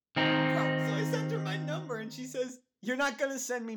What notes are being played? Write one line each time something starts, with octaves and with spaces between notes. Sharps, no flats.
D#3 C4 D#4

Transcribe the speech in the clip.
Bro, so I sent her my number and she says, You're not gonna send me